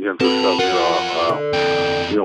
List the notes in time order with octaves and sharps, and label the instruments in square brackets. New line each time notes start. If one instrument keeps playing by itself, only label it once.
[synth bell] C4 A4 B4 [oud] F#4 [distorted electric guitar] A5 B5
[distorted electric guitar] F4 A4 [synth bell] A#4 [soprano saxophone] F#5
[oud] D3
[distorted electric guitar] F2 E3 [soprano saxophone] G5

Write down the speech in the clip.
get into something. You know, uh, you know,